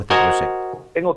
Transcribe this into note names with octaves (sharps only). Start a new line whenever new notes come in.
F#4 A#4 C5 D#5 G#5